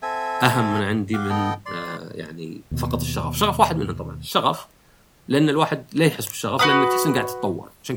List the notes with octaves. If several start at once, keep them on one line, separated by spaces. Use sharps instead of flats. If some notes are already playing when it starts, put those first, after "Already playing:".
C4 A4 E5 G#5
G4 F5 F#5
B3 A4 D#5 G5
D5 C6
D#2 B2
F#4 B4 D#6